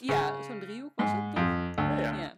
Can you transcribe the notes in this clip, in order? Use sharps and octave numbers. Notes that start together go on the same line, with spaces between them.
C#3
G#2
F2
D2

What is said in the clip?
ja, zo'n driehoek was het, toch? Ja, ja, Ja.